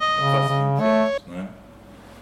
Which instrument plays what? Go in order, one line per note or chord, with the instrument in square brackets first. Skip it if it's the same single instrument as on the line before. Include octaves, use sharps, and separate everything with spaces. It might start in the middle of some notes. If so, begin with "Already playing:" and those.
Already playing: [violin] D#5
[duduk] C#3
C#3
[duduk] A3 [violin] C#5